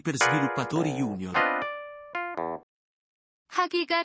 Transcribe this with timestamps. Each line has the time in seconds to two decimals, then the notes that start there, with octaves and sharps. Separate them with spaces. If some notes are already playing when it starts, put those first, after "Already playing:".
0.21 F4 G#4 A#4 B4 D5 F#5
0.76 B1
1.34 B3 C4 D4 F4 B4 D#5
1.62 D5
2.15 F4
2.37 E2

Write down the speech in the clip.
per sviluppatori junior. 학위가